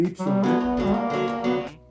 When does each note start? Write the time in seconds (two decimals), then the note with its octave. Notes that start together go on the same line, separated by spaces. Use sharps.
0.19 F#3
0.27 E2 G3
0.43 D3 F#3 B3
0.61 E2 B3
0.77 D3 F#3
0.85 G3
0.94 E2 A#3
1.10 D3 F#3
1.28 E2
1.44 D3 F#3 B3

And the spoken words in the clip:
Y, né? Uhum.